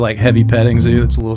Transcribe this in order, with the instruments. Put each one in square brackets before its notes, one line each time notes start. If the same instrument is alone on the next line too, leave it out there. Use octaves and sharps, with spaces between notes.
[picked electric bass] A2 C4
D#1 F2 E3 A#3
C2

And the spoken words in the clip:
like Heavy Petting Zoo. It's a little